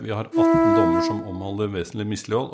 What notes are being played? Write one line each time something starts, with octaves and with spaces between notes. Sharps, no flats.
E4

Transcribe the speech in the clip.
Vi har 18 dommer som omhandler vesentlig mislighold.